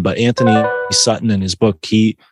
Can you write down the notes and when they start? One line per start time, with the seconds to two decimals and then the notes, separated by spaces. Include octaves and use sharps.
0.38 C5
0.47 F#5
0.55 D5
0.64 B4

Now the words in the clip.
But Antony Sutton in his book, he